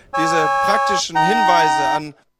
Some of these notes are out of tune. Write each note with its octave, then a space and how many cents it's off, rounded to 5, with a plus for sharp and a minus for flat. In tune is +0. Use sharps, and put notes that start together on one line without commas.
C#5 +0 G#5 -25 E6 +0
D#4 +0 G5 -35 A#5 +0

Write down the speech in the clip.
diese praktischen Hinweise an